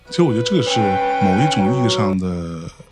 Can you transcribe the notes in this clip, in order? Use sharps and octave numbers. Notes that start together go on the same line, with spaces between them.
B4
C#4 G5
F#3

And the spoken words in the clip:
其实我觉得这个是某一种意义上的